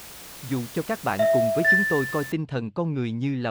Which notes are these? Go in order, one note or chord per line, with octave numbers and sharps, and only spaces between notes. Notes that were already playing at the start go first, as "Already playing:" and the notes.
E5
A6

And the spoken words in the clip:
Dù cho các bạn cùng với chúng tôi coi tinh thần con người như là